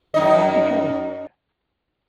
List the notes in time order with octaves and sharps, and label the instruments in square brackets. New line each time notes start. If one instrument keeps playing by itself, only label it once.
[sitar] F#2 D#4 D#5